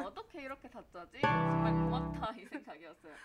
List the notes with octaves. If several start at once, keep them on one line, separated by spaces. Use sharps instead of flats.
C2 E3 D4 C#5 D5